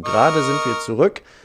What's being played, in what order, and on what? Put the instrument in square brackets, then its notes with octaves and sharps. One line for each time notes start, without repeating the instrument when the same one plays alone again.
[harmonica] A#4 D#5 C#6